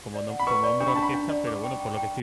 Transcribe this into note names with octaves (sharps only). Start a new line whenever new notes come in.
D5
F#5
B5
B4 C#6
D5
D4 C#6
B5
D4 A5
B5
D4
D5
D6
G5
G5
G5